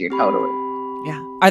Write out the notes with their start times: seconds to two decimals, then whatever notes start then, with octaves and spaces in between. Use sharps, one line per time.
0.10 C4 G4 B5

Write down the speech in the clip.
year totally. Yeah. Are